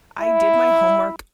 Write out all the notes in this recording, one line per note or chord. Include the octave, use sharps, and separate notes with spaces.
E4